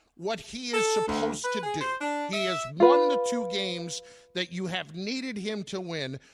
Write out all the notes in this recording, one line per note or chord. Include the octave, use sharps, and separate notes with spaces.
A4
D2
B4
G#4
C5
D4
E5
F4 B4